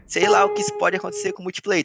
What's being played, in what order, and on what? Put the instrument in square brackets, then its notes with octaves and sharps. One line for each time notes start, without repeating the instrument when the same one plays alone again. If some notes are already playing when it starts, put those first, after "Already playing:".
[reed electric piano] G#4